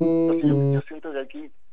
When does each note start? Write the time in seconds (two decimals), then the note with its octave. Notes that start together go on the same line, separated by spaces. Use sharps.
0.01 E3
0.43 D3
0.49 C#3